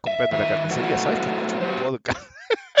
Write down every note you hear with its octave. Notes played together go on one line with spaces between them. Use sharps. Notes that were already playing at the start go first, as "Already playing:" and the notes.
E5
D#3 E5
F#3 A3 E4 F#4 B4 F#5
F#4 G4 C5